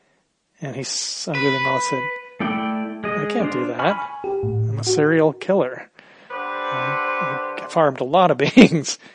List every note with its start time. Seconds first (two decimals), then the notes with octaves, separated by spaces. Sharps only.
1.35 B4
2.40 A3 E4 D5 G5
3.04 G#3 D#5
3.40 D4 F4 C5
3.79 G#5 B5 C#6 F6
4.24 G4
4.43 A2
4.87 F#4
6.30 D3 G4 B4 C5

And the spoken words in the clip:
And he, Angulimala said, I can't do that. I'm a serial killer. I, I have harmed a lot of beings.